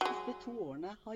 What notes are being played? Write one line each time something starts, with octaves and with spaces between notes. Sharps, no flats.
F#3 G#3